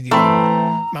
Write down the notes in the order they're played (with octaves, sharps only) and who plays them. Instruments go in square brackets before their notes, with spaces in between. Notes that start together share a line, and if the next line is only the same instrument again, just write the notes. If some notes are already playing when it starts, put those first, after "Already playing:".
[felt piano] A2 B5 E6 [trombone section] E3 [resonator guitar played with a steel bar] A3 C4 [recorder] A#5